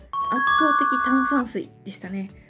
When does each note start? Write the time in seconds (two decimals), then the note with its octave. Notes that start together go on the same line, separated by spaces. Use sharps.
0.13 C#6
0.25 C#6
0.36 G#6
0.47 D6
0.58 F#6